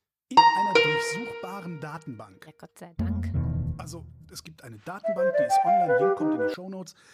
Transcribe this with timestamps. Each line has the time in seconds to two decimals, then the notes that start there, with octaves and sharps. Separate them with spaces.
0.37 A#5
0.75 A#4
2.99 F2 A3 A#3
3.34 D1 E2 B2 D#3
5.04 E5
5.17 C5
5.34 D5
5.49 G5
5.66 F5
5.88 B4
6.00 G4
6.20 D#4
6.38 B4